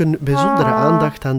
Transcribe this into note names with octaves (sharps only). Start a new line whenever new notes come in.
C#4
A3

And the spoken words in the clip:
een bijzondere aandacht aan